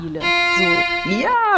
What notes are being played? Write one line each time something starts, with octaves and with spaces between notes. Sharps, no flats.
F4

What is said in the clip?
viele. So. Ja.